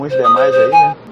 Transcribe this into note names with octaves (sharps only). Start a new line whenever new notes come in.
C5
D#6
C5
C5
G#5